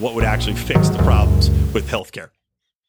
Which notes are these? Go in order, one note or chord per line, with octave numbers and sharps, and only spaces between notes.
A#1
G#2 D#3 F#3
C#2 F#2